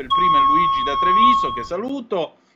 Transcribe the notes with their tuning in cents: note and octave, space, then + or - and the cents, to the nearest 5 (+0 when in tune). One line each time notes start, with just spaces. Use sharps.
C#6 -25